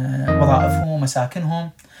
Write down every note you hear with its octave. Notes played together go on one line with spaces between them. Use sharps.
F2 D#3 D#5
F5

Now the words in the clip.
وظائفهم مساكنهم.